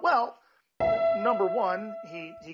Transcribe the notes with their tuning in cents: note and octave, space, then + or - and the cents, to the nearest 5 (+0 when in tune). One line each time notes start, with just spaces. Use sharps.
E5 +15